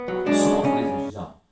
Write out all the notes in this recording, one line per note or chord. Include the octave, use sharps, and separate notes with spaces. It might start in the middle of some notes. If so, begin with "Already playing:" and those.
Already playing: B3
F#3
G#3 D4
C#3
C#3 C#4
C#4